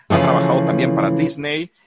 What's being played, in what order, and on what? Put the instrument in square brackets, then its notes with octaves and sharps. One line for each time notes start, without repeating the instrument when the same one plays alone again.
[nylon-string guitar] C#3 E3 F3 A3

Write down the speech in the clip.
Ha trabajado también para Disney.